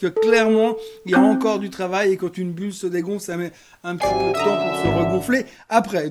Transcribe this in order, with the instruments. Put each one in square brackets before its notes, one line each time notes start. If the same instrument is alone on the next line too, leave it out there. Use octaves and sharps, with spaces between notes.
[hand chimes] A4
[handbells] C4 D#4 D6 F#6 G6
[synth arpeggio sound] G#1 D5 C7 [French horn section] C3 F#3 G4 [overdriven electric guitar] G#5
[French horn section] F#2 D3 [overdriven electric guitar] E5 [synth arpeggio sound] A#5 D#6 E6
[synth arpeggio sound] G#1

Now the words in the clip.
que clairement, il y a encore du travail et quand une bulle se dégonfle, ça met un petit peu de temps pour se regonfler après.